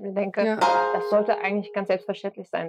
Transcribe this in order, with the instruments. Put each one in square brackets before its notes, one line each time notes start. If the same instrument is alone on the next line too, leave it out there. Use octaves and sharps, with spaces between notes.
[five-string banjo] G#4 A#4 C5 F5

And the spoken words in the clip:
mir denke, ja. das sollte eigentlich ganz selbstverständlich sein.